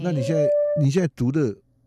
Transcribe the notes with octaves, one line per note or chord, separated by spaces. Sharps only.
C5
C#5
D5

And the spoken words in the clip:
那你现在，你现在读的